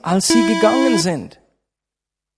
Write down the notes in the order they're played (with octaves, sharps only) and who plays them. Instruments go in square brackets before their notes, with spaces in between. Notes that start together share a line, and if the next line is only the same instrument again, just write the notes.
[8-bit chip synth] E4